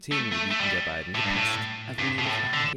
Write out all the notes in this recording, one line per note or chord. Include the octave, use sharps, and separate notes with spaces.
A3
A3
A3
G3
A2
G2
A2
G2
B2
A2
D3